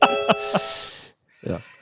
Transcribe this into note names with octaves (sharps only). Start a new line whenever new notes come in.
G#4 C#5 E5 G5